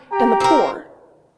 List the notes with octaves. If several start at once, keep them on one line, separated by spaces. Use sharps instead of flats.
G4 G5 A#5
C4 A#4